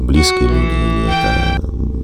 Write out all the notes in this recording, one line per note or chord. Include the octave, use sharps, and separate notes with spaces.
F#4
E3
G5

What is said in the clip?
близкие люди или это